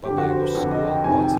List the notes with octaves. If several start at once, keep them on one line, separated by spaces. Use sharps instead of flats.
F2 D3 G4
F#4
C5
B4
F2 D3
D#5
G5
F2 C3 D#3 G#5
G5